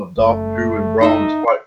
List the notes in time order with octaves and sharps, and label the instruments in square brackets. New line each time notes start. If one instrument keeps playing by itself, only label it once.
[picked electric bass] F#1 [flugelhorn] A3
[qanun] D#4 D#5 E5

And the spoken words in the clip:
of Dolph, Drew, and Braun is quite